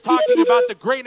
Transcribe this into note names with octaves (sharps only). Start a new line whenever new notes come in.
E4
D#5
B4
E4
B4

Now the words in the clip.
talking about the great